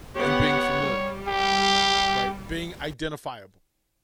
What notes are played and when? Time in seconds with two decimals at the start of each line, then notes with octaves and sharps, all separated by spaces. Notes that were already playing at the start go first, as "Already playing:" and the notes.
0.16 B3 G4 C#5 F#5
0.82 G3
1.28 G4